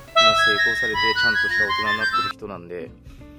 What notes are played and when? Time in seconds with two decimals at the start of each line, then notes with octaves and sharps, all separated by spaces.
0.15 E5
0.38 G#6
0.58 A#6
0.94 B5
1.15 F#6
1.34 G#6
1.50 A#6
1.69 C6
1.85 A6
2.00 G6
2.13 E6